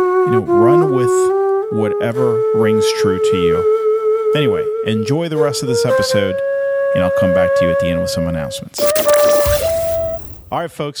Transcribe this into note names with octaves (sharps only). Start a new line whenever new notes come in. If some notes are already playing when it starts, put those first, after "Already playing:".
Already playing: F#4
F4
G4
F#4
G4
A4
G#4
G#4
A4
A#4
A4
A#4
C5
C5
C#5
D5
D#5
D5
E5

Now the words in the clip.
You know, run with whatever rings true to you. Anyway, enjoy the rest of this episode, and I'll come back to you at the end with some announcements. All right, folks.